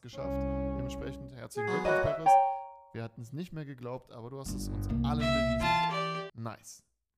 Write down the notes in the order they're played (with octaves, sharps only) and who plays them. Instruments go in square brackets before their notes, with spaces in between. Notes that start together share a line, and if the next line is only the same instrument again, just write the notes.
[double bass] C2 C#4
[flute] G#4
[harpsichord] F#3 G#3 B3
[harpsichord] A2 E3 A#3 [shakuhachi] F#4 [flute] C#5 [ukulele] D#5
[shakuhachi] E5
[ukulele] C#5 G5 A#5
[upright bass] G1 G2
C2 A#3
[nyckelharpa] E5
[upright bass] E3 [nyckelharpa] F4 A5
[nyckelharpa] G4 D5